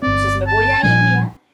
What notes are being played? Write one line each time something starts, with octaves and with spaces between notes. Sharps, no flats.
G1 C4 D5
A5
A#2 F3 G3 G#5